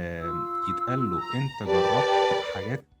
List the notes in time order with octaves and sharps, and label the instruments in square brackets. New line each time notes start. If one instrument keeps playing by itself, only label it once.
[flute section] F4 E6
[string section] A#5
[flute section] G4 G5 A5 [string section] A#4 B4 D5